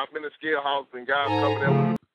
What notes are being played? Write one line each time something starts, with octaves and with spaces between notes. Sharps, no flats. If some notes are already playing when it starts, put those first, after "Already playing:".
G#2 A4 G#5 A#5
C#3 F3 A3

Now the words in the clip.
I've been in scale houses and guys coming there with the